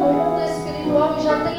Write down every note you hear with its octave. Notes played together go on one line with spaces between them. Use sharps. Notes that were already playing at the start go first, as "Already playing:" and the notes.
Already playing: E3 B3 E4 F#5
G#4
B2 F#3 B3 D#4
A4